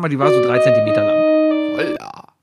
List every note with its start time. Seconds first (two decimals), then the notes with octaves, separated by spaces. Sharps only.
0.21 F#4 D5
0.54 D#5
0.86 D#4 D#5
1.51 D5